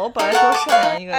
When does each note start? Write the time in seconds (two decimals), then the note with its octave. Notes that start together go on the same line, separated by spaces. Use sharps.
0.19 D#4 A#4
0.32 A4 A#4 F#5 C#6
0.52 A5 D6
0.69 B4 C#5 D5 F5
0.83 D#4